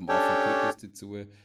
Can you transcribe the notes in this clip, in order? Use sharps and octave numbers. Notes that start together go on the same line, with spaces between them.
C#4 D4 G4 A4 C#5 G5